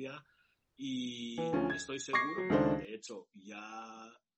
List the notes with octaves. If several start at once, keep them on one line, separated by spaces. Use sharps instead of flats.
E3
D2 F3 C#4
G#6
C#6 D6 G#6 A#6 C7
F#3
C#2 D#3 A3 D4 C5